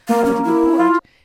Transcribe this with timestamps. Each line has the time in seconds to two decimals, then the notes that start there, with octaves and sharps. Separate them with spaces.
0.09 A#3 F5
0.25 C#4
0.44 E4
0.78 F4